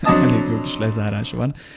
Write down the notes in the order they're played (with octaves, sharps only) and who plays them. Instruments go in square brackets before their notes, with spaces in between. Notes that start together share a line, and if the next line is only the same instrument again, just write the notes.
[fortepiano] F2 F#3 D4 D#5 A5 D#6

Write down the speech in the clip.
elég jó kis lezárás van,